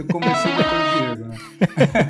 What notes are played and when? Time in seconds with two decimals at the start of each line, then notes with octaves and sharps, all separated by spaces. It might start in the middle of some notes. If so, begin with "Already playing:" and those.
0.22 B3
0.34 E5
0.46 C#4
0.57 D#4
0.69 D#4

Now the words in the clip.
e conversei o Dr. Diego, né?